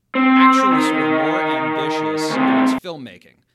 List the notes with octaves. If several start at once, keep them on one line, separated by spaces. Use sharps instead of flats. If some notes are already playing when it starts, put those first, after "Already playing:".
C4
D#3
D2 C3